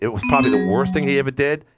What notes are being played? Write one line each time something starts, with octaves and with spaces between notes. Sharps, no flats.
B3
C4
G#4
F#3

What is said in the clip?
It was probably the worst thing he ever did.